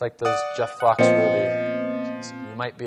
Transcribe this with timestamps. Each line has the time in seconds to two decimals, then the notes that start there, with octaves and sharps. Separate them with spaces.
0.25 D5 F#5 D#6
0.80 F#5
0.99 A#2 F3 B3 C4 D#5 C#7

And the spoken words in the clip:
like those Jeff Foxworthy, you might be